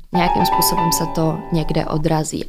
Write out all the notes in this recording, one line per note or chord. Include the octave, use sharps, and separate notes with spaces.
G5 A5
G#5 A#5
G5 A5
A5 B5
A5 B5